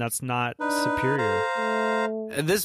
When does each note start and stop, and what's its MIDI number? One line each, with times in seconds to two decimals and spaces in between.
0.60 0.98 62
0.60 1.16 63
0.60 1.16 71
1.18 1.44 69
1.18 2.05 72
1.18 2.05 77
1.18 2.05 82
1.58 2.39 57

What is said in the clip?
that's not superior? At this